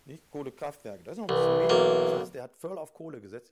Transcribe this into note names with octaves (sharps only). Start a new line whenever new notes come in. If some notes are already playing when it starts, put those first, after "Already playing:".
C2 E3
B1 A#3